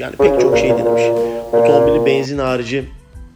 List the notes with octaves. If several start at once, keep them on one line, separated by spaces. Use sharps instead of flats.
C#3
B2
A#2
A#2
A#2
A#2